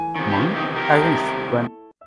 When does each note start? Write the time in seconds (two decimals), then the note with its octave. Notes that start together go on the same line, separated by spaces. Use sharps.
0.16 C3 D#3
0.28 G4
0.36 C#4 F4
0.56 D#4 G4
0.76 G4 A#4
0.96 C3 D#3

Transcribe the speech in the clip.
蒙担任水官，